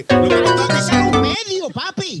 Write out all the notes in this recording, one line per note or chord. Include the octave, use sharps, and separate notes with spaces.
E2 G#2 B3 F#4 C5 C#5
F4 A#4 C5 E5
A#2 F#4 B5 F#6 G6
C3 G3 D#5 F6 G6
A#1 G2 B3 G5 B6
C2 F#2 B3 A4 D6